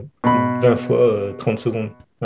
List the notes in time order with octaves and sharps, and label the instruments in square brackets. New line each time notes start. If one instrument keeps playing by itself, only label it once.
[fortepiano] B2 B5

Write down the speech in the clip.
20 fois 30 secondes,